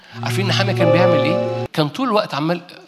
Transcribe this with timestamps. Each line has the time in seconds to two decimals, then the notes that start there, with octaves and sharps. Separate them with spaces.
0.12 A#2 F#4 E6
0.80 C4 G#4 D5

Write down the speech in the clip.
عارفين نحامية كان بيعمل إيه؟ كان طول الوقت عمال